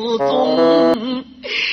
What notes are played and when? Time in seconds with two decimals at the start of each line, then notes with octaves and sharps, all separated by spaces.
0.19 C#3
0.31 D3
0.44 D#3
0.57 E3